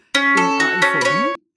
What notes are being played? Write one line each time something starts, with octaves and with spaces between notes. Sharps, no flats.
C#4
A4
F#4
C#4
B4
C#4 C#5